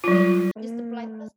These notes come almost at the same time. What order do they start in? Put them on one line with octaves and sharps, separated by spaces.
F4 F#3 G3